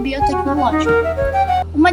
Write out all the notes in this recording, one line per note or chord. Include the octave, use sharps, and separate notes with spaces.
G#5
F#4
C#4
F#5
D#4
A#4
E5
C#5
G5
F#5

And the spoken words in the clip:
biotecnológico. Uma